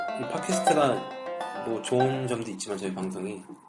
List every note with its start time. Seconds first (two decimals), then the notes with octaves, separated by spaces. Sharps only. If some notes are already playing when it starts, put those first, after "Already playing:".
Already playing: F5
0.08 A3
0.23 D4
0.37 B3
0.52 F3 E5
0.67 F3 G5
0.82 C4
0.97 C4
1.11 C4
1.26 F3
1.41 B3 A5
1.55 G3
1.70 G3
1.85 G3
2.00 F3 G5
2.14 D4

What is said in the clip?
이 팟캐스트가 뭐 좋은 점도 있지만 저희 방송이